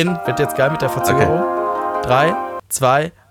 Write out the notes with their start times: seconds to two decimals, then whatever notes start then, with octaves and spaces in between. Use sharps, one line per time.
0.07 G3 F5
0.25 A#3 D#4 G5
0.44 G3 G5
0.55 D#5
0.62 A#3 D#4 F5
0.81 F3 F5
1.00 C4 F4 G5
1.19 F3 G#5
1.38 C4 F4
1.57 G#3
1.75 C4 D#4
1.94 G#3 G5
2.13 C4 D#4 G5
2.32 G3 G5